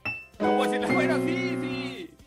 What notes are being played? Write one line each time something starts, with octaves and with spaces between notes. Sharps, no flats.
E7
G#3 D#4 B4 F#5
B1 B2 C4 C7